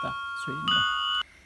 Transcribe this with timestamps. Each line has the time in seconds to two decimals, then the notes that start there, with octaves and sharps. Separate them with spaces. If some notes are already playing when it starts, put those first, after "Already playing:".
Already playing: C#6 F6
0.68 D#6 F#6 F#7